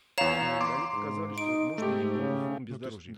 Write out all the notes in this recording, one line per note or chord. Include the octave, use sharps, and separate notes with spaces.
E2 C#5 F5 A#5 E7
C6 D6
G#2
D#4 D7
G#2 A3 G4
C#3